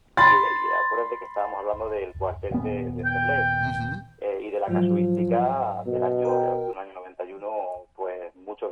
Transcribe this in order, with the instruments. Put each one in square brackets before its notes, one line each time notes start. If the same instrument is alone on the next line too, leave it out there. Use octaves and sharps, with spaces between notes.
[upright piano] B5 C6 A6
[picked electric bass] D#1 B3
[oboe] G5
[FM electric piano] G#2 F#3 [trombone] F3
[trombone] B2
[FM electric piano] A#4 G5